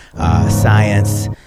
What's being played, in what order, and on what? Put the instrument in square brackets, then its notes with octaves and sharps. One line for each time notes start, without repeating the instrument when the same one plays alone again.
[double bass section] E2 G#2 C#3